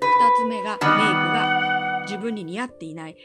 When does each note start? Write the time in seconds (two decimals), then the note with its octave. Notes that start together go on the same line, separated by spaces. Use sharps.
0.02 B4
0.81 D#3 G3 B3 F#5